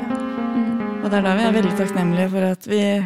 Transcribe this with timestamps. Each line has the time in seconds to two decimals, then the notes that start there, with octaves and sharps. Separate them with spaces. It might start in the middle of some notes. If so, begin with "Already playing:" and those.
Already playing: G#3 A#3
0.10 C4
0.38 A#3
0.80 G#3
1.22 G3
1.44 G3
1.64 G#3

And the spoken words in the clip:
Og, mm. og det er da vi er veldig takknemlige for at vi